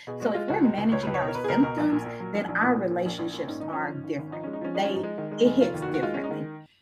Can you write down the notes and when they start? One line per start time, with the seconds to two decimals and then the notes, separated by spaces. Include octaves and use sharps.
0.07 B2 G#4
0.20 G#3 F#4
0.34 G#3 F4
0.48 C#2 F#4
0.64 G#3
0.78 C#2
0.92 C#2 C#5
1.03 C#2 B4
1.14 C#5
1.21 B2
1.28 A#4
1.35 B2 B4
1.44 G#4
1.48 C#2 A#4
1.63 B2 A#4
1.78 A#1
1.92 A#2
2.05 A#2
2.20 F#3
2.34 A#1
2.48 A#1
2.57 D#4
2.63 A#2 F4
2.77 A#1
2.90 A#2
3.06 A#1
3.19 A#1
3.33 A#2
3.48 G#2 C#4
3.60 G#1 D#4
3.73 F3 C#4
3.90 G#2
4.04 G#1
4.19 G#1
4.32 F3 D#4
4.44 G#3 C#4
4.53 D#4
4.61 F3 C#4
4.75 G#3 D#4
4.84 C#4
4.89 F3
4.95 D#4
5.03 G#3
5.18 D#3
5.31 G#3
5.45 F1
5.61 F1 F4
5.74 D#2
5.82 F#4
5.89 D#2
5.94 F#4
6.02 G#3 F4
6.14 G#3 C#4
6.24 D#4
6.31 D#3